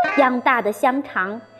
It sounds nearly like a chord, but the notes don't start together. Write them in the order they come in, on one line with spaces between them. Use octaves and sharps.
D#4 G4 G#4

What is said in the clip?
一样大的香肠，